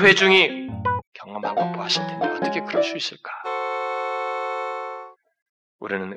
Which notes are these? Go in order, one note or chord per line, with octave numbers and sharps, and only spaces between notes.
D3 F3
E5 F#5
C4
F#2 A2
B4
C5 A5 A#5
F3 D#4 F#4 F5 F#5
E3 F#3
D#4 F4 A4 F5 F#5
G#3 C#4 F#4
E4 F#4 D5
F#4 A4 C5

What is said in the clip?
회중이 경험하고 보았을 텐데 어떻게 그럴 수 있을까? 우리는